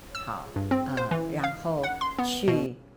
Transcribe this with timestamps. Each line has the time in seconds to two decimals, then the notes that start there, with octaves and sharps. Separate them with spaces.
0.15 E6
0.56 G2
0.71 C4
0.97 C5
1.11 E3
1.44 F5
1.83 F#5
2.01 C6
2.19 B3
2.48 B2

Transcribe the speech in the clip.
好呃，然后去